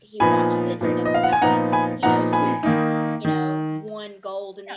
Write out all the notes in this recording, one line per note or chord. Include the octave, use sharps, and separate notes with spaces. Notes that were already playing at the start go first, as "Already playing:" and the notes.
A#2 F3 B3 D#4 G#5 B5
A#2 F3 B3 D#4
D#5
F5
F#5
G#5
A#2 F3 B3 D#4 F#5 A#5
G#5 B5
A#2 F3 B3 D#4 F#5 A#5
G#5 B5
D#3 A#3 D#4
D#3